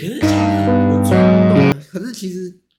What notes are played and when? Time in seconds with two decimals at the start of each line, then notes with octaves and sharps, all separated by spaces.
0.22 G2 D#4
0.67 B3
1.11 G#2 F#3
1.56 A2 C#3